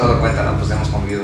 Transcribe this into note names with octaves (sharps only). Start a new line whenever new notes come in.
G1 C2 G2 C#3